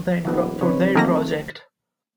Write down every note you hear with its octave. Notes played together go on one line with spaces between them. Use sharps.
D#1 D#3 F3 B3
C#3 C4 D#4 B4 C#5
D#3 F3 A3 A#3 D#4 A4 A#6